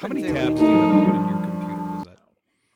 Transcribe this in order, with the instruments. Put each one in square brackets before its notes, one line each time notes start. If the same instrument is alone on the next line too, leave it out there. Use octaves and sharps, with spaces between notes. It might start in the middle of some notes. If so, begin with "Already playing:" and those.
[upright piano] D#3
D#2
D#3
[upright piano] A3 [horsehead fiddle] D#4
[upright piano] F3
G2
F3